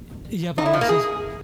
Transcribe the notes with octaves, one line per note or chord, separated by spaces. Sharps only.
D#4
E4
F3
A#3
G#4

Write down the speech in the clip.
iya Pak Wasis.